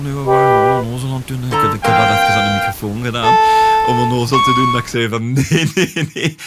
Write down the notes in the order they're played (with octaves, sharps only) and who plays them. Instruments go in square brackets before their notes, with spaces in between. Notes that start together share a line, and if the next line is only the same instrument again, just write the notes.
[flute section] G4 B4 D#5 B5
[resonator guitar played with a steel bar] D3 A4 A#5
[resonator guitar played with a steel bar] E3 A#3 C4 [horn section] F5 G5
[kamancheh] A4
C#6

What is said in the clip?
nu we waren gewoon een ozel aan het doen. En ik, heb, ik heb dat even aan de microfoon gedaan om een ozel te doen. Dat ik zei: van Nee, nee, nee.